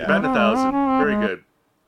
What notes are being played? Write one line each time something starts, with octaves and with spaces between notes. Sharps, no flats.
G3
C4
G#3
C4
C#4
C4
G#3